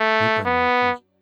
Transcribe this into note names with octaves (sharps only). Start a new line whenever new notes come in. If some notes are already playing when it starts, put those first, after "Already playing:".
Already playing: A3
B3